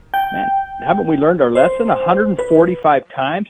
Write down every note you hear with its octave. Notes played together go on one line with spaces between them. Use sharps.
G5
C5
B4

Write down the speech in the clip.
man, haven't we learned our lesson 145 times?